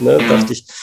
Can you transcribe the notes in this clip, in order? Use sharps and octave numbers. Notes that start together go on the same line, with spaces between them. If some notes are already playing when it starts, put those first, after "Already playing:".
A#2
A2